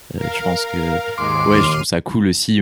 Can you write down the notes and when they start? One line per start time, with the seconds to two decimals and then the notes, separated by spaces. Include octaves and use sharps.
0.17 A#4 F5
1.18 D#2 G#2 G#3 C6 D6
1.50 D#2 A#2 F6 C7 D#7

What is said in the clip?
je pense que ouais, je trouve ça cool aussi.